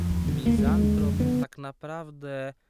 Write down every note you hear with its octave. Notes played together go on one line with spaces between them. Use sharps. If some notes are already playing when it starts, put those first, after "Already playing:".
Already playing: F2
D#2
D3
D#2 A#3
G#3
D#2 A#3
G#3
D3
F2
D3 B3